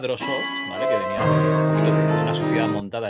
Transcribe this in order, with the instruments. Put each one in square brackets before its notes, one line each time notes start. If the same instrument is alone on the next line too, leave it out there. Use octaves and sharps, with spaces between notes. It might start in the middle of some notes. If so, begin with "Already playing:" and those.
[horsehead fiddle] C#4 B5
C5 E5
[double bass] C3 D#3 [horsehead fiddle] C5 C#5
[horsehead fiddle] G#3 E4
F4 A4
G3 D#4